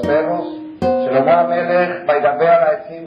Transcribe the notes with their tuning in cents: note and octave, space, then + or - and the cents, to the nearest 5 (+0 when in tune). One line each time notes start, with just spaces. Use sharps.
D#4 +0 D5 -40
B3 +5 C5 +0